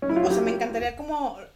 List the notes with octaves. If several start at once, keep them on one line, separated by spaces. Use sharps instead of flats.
C#4
E4
F4
F#3
G4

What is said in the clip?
o sea, me encantaría como